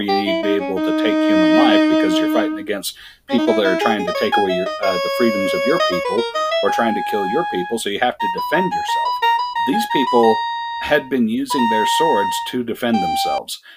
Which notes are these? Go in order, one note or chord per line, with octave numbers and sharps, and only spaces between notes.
G4
E4
D#4
C#4
D#4
C#4
D#4
E4
E4
G#4
G#4
D#5
C#5
G#5
E5
D#5
C#5
D#5
C#5
B4
A#4
D#5
E5
G#5
A#5
B5
A#5
G#5
A#5
B5
A#5
B5
A#5
G#5
A#5
B5
A#5
B5
A#5
G5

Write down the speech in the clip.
You need to be able to take human life because you're fighting against people that are trying to take away your uh, the freedoms of your people or trying to kill your people. So you have to defend yourself these people had been using their swords to defend themselves.